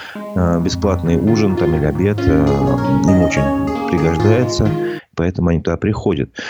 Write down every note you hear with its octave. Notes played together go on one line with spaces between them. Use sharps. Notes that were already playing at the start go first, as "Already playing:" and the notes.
G#3
F2
F2
F2
C#3
D#3 F4
G#2
F4
D#3
G#2
C#4 F4
G#2
G#4
G#2
C#5
A#4
C#4
D#3 D#5
D#5
C#4
C#5
D#2
G#4
A#3
D#3 G#4
G#2 F4
G#3
D#3 F4